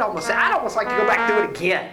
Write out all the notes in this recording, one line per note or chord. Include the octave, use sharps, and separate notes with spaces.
A#3
B3
A#3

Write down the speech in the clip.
almost say I'd almost like to go back through it again